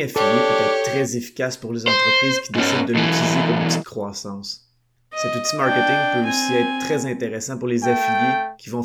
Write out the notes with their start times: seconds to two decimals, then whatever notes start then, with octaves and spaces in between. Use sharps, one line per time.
0.16 D4 G4 A4 C#5
1.88 C5
2.55 G#2 C#4
2.95 B1 E3
5.13 D#5
5.62 D4 G5
6.25 C4 G#5
7.83 A3 G5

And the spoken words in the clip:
affilié peut être très efficace pour les entreprises qui décident de l'utiliser comme outil de croissance. Cet outil marketing peut aussi être très intéressant pour les affiliés qui vont